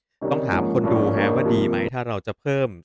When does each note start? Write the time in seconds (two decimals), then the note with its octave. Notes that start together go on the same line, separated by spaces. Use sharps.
0.21 C3 D#3 G3 C#4
0.52 G#2 F3 A#3 C#4
0.84 G2 F3 A#3 C#4
1.14 G2 D#3 A#3 C#4
1.45 C3 F3 A#3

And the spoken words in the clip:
ต้องถามคนดูฮะว่าดีไหมถ้าเราจะเพิ่ม